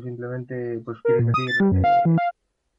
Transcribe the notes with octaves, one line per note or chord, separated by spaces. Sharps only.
A#4
A#2
D#6
A6
G3
F#2
F5
E3
F5